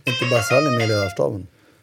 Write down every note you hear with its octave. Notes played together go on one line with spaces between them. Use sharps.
C5
C#5
F5
D#5
F5